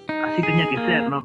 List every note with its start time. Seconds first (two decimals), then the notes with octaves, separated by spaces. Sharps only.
0.09 D#4
0.43 G#4
0.77 A#3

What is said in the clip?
así tenía que ser, ¿no?